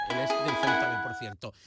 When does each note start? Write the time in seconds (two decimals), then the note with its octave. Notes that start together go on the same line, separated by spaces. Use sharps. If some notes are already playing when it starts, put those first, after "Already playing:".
Already playing: G#5
0.10 E4
0.30 G#4
0.48 E4
0.63 G#5
0.67 E4 F#5